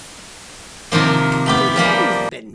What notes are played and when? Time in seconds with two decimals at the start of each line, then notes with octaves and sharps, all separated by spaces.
0.92 C3 D#3 F3 A#3
1.46 A3 B3 G4
1.76 F3 G3 A#3